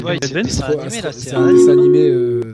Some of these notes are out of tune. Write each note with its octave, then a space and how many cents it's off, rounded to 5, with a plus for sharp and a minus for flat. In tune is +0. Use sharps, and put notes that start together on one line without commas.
C#4 +0 F#4 -45